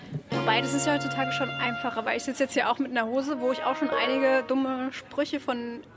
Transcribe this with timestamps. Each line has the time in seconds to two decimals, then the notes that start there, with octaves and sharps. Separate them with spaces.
0.32 C#3 A#3 C#4 F4 F5
3.25 D#4
3.92 A#4 C#5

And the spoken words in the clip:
Wobei, das ist ja heutzutage schon einfacher, weil ich sitze jetzt hier auch mit einer Hose, wo ich auch schon einige dumme Sprüche von